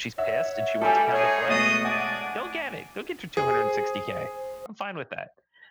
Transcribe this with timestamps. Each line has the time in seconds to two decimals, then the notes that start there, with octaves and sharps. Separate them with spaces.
0.18 C#5 E5 F#5
0.81 G3 A4 G#5
1.13 D#4 G#4 C#5
1.48 B2 G#3 A3 F#4 D#5 D#6 A6
1.85 D4 D5 F#5 G#5
3.37 G#4 C5